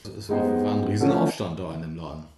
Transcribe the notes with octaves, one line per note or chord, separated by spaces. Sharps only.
G#3 B3 D#4 G4 C5
D3 F3 A3 C#4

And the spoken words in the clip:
Es war, war ein Riesenaufstand da in dem Laden.